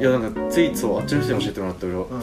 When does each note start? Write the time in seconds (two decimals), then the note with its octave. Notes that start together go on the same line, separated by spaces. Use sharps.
0.10 A3
0.36 A3 B3 D4 F#4 A#4 C#5
0.73 G3 G#3 C4
0.99 C#3 C5
1.15 A#2 F#4
1.35 C#4 D#4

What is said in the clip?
いやなんかついそうあっちの人に教えてもらった俺は、うん。